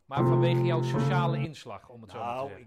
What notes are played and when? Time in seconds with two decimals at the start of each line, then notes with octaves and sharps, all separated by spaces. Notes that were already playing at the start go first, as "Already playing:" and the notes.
0.16 C3 F3 A3 C4
0.94 C#3 A3